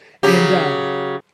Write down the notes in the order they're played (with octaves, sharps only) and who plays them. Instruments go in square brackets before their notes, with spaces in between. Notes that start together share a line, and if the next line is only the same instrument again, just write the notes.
[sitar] C#3 F#3 G4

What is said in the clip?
And um,